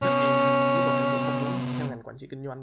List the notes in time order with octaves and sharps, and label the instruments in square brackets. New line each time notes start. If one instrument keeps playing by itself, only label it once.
[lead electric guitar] C3 B3 [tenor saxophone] C#4